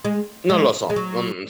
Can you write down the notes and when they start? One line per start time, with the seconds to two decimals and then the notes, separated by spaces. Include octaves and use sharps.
0.05 G#3
0.50 G#3
0.90 G#3
0.96 F#3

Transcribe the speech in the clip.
non lo so, non,